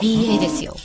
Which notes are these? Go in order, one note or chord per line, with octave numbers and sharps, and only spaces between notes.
D3 A3 C4 D#4